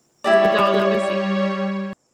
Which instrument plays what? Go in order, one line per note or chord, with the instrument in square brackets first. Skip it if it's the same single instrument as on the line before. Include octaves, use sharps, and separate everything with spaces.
[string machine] G3 C#5 [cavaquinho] E4 G4 D5